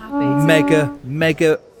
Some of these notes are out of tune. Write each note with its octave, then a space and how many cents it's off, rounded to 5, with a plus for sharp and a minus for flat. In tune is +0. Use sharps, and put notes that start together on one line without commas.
D4 -45